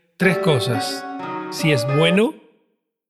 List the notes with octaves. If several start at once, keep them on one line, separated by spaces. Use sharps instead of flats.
G3 A3 F#4 G4
C#4 F#5
D#3 F#3
D4 G#5
G#4 C5 D5 G#5